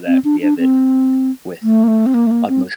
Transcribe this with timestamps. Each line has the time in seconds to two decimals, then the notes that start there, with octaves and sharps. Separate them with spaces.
0.07 C4
0.24 D4
0.42 D4
0.59 C4
1.63 A3
1.84 A#3
1.88 A3
2.06 C4
2.14 A#3
2.27 A3
2.31 A#3
2.49 C4